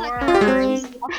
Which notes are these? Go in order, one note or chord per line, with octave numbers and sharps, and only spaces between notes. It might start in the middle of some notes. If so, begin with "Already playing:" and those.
C#4
F4
G4
G#3
C4